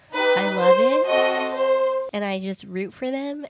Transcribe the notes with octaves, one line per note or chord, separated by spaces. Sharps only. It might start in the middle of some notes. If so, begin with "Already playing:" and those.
D#4 G4 B4
C5
C4 F#4 A4 D#5
C5